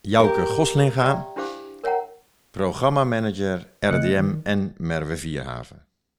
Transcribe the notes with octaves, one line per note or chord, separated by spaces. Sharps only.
G4 A#4
G4 D5 E5 G5 A#5
D4 E4 G4 C5 F5 D6
A#4 C#5 E5 F#5 G5 A#5
C#3 A3 C4 D#5 F#6 C#7
D#3